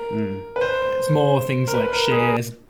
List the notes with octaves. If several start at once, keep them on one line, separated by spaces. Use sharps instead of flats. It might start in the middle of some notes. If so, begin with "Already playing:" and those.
Already playing: A#4
B4
C5
A#4
B4
A#4
G#4